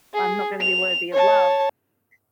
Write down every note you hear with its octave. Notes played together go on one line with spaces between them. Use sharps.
G#4
F7
C#5 A5